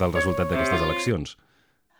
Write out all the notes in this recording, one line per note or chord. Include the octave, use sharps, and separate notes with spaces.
C#5
C3
F4